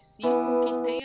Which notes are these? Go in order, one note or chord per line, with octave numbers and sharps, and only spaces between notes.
E3 B3